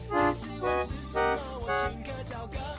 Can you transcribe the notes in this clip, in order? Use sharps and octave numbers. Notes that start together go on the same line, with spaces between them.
D4 F4 G#4
F#4 B4 D#5 G#5
G4 A#4 D#5 F#5
G#4 C#5 F#5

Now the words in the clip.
你喜欢吃什么？我请客交个